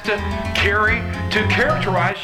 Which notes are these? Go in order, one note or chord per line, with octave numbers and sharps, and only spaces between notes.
G#3
E2 G3
F2 A3
F2 A3
E2
F2
F2 F3
F2
F#2 G#3
F2 G3
G2
F#3
B2 F3
B2 F#3
G3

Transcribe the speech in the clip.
to carry to characterize